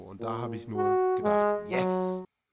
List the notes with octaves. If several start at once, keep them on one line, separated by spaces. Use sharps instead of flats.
A#2
F#4
G#3
F#3